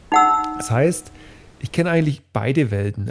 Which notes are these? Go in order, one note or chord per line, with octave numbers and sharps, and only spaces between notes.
D#4 F#5 E6